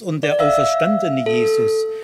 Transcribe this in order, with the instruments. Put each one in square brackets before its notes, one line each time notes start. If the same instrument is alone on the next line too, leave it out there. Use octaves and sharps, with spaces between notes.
[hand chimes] D5
E5 F5 E6
A4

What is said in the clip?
und der auferstandene Jesus